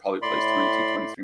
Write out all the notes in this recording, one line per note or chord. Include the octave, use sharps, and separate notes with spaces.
A2 D5 B5 C6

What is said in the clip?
probably plays 22, 23